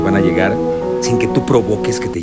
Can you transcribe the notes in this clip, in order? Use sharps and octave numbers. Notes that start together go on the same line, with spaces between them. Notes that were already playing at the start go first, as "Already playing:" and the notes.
Already playing: E3 E4 G#4
B3
E3
B3
F#3
F#4
F#3
B3
F#3